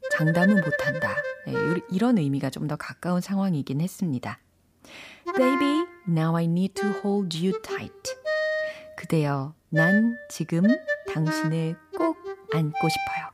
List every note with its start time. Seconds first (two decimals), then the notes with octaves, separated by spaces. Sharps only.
0.03 C5
0.10 D5
0.18 C5
0.25 D5
0.33 C5
0.40 D5
0.47 C5
0.55 D5
0.63 C5
0.71 D5
0.78 C5
0.85 D5
0.93 C5
1.01 D5
1.08 C5
1.15 D5
1.23 C5
1.52 A#4
5.26 F4
5.33 G4
5.40 F4
6.76 G4
7.50 A4
7.69 G4
8.06 C5
8.25 D#5
9.75 D5
10.63 D5
10.68 D#5
10.87 D5
11.06 G4
11.24 D#4
11.93 G4
11.98 F4
12.24 G4
12.49 A4
12.74 G5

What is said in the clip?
장담은 못한다. 예, 이- 이런 의미가 좀 더 가까운 상황이긴 했습니다. Baby, now I need to hold you tight. 그대여, 난 지금 당신을 꼭 안고 싶어요.